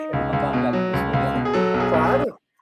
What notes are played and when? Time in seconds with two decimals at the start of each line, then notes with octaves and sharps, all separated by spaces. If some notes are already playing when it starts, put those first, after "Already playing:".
Already playing: D#4
0.13 C#2
0.33 C#2
0.53 B2
0.73 F#3
0.93 C#2
1.13 C#2
1.34 B2
1.45 G#4
1.53 F#3 A4
1.74 B1
1.80 G#4
1.94 B1
2.07 G#4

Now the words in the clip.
Vou contar uma piada para vocês, estou olhando. Claro.